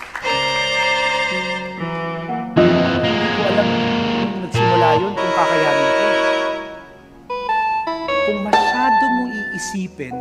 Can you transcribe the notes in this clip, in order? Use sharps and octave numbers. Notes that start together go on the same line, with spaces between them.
C5 D5 A#5 A6
E3
F2 E3 F3 D#5
G#3 A#3
A#2 A#4 A5
E4 F#4 A#4 C#5 D#5
B4
A5
E4
C#5
A5